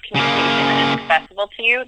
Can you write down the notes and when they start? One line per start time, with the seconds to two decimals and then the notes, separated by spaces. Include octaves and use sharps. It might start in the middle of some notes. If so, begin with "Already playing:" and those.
0.15 C#3 A#3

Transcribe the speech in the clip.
communication that is accessible to you.